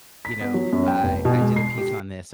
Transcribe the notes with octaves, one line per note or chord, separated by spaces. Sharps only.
B6
B3
F#3
F#2
G5
F1
B2
G#3
C7
G4